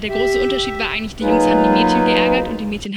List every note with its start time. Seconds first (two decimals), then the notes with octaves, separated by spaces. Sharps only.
0.09 G4 E5
1.21 F#3 A#3 D#4 F4 G#4 B4